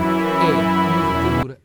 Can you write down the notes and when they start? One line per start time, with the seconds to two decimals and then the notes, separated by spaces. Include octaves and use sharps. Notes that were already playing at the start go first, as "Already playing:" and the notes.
Already playing: F#2 E3 E4
0.28 E4
0.96 E2 B2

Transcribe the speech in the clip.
é uma ditadura